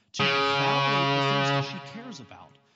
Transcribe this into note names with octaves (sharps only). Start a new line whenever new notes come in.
C#3